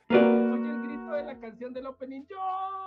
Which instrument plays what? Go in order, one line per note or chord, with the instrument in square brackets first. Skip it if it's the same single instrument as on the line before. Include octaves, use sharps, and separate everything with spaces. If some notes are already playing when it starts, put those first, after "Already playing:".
[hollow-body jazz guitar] A#3 B4 D5 [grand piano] F#4 A#4